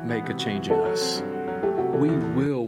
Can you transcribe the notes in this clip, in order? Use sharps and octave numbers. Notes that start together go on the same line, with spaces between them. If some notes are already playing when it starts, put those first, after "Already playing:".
Already playing: E3 F#3 F#4
B3
C3
F#4
E3
F#4 A4
F#3
C4
G2
F#4
F#3
A3 G4
C3 F#4
E3 A4
E2 E4
A3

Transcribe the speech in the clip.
make a change in us. We will